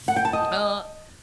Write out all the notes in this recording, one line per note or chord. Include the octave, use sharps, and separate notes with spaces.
F#5
G5
A5
D#5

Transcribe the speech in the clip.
eh,